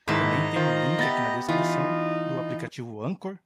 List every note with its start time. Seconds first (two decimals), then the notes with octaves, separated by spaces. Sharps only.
0.08 G#2 D#3 E4 B4 D#5 A5 A#5
0.56 D#3 F4 C5
0.99 B3 G4 E5 A6 A#6
1.49 E3 D#4 F4